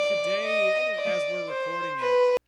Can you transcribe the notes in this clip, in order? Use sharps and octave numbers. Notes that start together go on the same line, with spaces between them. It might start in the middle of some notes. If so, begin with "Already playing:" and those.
Already playing: D5
D#5
D5
C5
B4